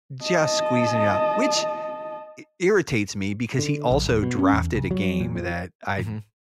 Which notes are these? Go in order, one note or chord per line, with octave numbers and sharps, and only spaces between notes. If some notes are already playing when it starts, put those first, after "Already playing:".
D#5 A5
D3
A#1
D#1
B2
C#4
E2
C2
F#3
A#2
F3